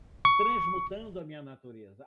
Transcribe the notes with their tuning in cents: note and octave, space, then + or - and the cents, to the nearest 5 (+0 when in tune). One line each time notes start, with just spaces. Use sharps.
C#6 +15